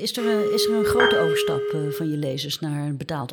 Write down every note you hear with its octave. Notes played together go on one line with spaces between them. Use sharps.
G#4
G6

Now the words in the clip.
Is er, een, is er een grote overstap eh, van je lezers naar een betaald